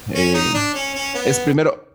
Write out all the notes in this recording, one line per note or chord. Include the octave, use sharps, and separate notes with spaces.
C#4
D#4
D4
C#4
C#4
B3